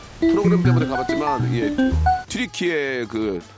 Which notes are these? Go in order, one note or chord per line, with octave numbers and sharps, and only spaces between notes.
E4
F3
B2
C4
F#5
E4
A5
B2
D4
C4
D#2
F#5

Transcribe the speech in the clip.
프로그램 때문에 가봤지만 예, 트리키의 그